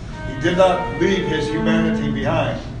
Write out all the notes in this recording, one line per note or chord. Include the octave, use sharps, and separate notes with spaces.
D#4
A#4
A4
A3
A#1